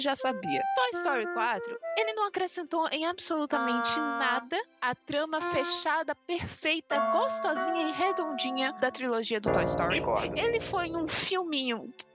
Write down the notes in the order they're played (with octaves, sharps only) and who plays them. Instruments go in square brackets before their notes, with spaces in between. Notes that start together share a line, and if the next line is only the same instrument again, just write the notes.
[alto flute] C5
G5
F4
F4
A#4
E5
[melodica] A#3
[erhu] F4
[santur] A3 C#5 F5
F#4 E5 F#5
[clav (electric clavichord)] A#1 D#2 C#3 D4 F5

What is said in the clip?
já sabia. Toy Story 4, ele não acrescentou em absolutamente nada a trama fechada, perfeita, gostosinha e redondinha da trilogia do Toy Story. Discordo. Ele foi um filminho.